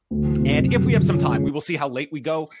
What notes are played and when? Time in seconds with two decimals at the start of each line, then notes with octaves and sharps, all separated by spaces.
0.11 D2
0.25 E3
0.39 C3
0.55 F#2
0.69 G3
0.83 D3
0.99 F3
1.13 C#4
1.28 G#3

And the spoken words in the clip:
And if we have some time, we will see how late we go.